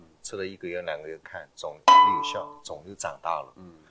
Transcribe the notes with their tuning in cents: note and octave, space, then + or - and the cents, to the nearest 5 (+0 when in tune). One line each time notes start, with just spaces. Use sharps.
D3 +0 B5 +15